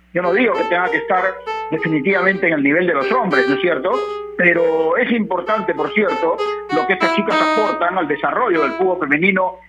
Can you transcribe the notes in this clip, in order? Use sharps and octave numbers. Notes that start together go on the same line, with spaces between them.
G4
A4
A#4
B4
A4
G#4
G4
G4
G4
G#4
A#4
A4
G#4
A4
G#4
F#4
E4
D#4
E4